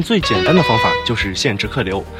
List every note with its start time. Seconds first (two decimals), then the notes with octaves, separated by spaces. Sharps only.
0.24 C#5
0.35 F#4
0.46 D#5
0.57 B4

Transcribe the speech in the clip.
最简单的方法就是限制客流，